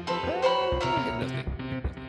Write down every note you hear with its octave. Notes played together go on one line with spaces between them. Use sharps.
C4 G4 A4 B4
C5 C#5 A5 B5
E4 A#4 C#5